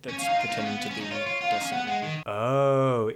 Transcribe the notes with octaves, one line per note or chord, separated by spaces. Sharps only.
C#4
C#4 F5
D#4
F4
D#4
C#4
B3
B3
C#4
D#4
F4 C#5
F4
F4 F5
D#4
C#4
B3 F#5
G#3
D#3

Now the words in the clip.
that's pretending to be Dulcinea. Oh,